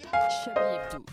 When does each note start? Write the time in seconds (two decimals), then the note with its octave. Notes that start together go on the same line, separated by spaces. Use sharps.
0.13 F5 G#5
0.56 C5 D#5